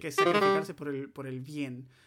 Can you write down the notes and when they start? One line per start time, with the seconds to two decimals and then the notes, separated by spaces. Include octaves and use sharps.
0.18 G4
0.26 F3
0.33 G#3
0.41 G3